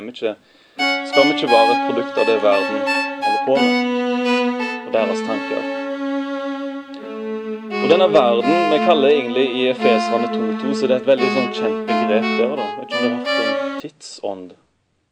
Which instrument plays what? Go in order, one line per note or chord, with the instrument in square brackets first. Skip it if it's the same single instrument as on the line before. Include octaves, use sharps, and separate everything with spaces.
[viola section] C#4 [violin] F#5
[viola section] D4 [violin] F#5
[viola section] C#4 [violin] G#5
[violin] A5
A5
A5
G#5
[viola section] B3 [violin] F#5
[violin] B4
A4
[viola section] A3 [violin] A4
[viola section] C#4
A3
[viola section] G#3 [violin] F#4
[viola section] G#3 [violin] F4
[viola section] A3
B3
[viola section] A3 [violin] F4
[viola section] G#3 [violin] F#4
[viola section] A3
[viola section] A3 [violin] F4
[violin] F#4
G#4
[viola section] B3 [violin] D5
[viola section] C#4 [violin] D5